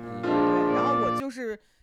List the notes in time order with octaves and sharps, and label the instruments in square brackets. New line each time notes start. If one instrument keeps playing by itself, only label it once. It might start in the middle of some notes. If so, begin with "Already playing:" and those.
Already playing: [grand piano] A#2
F3 G#3 D4 F4
[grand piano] A#2 [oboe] D5